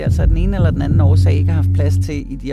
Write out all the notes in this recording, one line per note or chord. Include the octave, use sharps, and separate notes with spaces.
E2
F#1
F2
F#2